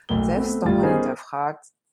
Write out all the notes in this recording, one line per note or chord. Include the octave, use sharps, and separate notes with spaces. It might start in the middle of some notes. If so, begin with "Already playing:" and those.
B1 A2 A#3 G7
A3 B3 C4
G1 A2 G3 F4 G5 A6
B3 C#4 D#4 G#4 A#4 C5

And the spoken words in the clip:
selbst nochmal hinterfragt.